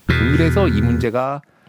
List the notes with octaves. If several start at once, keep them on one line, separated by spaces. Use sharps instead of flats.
E2 B2